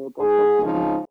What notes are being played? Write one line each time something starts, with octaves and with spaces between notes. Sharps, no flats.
G#2 G#4
C#3 F3 G#3 C4 D#4